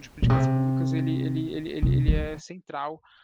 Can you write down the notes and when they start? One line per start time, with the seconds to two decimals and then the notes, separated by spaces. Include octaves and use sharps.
0.22 A#2
0.30 C3
1.82 C3
2.08 D#3